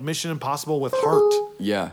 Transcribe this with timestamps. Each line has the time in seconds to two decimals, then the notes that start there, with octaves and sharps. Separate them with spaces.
0.93 C5
1.03 A4
1.13 G#4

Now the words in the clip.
Mission Impossible with heart. Yeah.